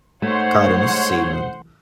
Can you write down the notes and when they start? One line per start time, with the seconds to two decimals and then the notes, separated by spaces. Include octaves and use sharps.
0.22 G#2 A3 C5 C#5 F#5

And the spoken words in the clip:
Cara, eu não sei, mano.